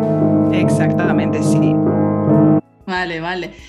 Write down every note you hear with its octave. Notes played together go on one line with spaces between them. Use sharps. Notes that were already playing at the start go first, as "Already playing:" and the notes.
Already playing: G#2 D#3 A3
G#2
D#3 A3
G#2
D#3 A3
G#2
D#3 A3